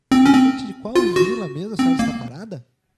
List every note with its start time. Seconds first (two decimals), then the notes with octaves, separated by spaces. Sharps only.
0.12 C4
0.26 C#4
0.33 C4
0.95 F4
1.16 F#4
1.79 C4
1.99 A#3